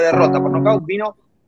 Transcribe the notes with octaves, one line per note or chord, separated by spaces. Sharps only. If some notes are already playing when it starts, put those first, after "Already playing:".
C#3 F#3 F#4
C#3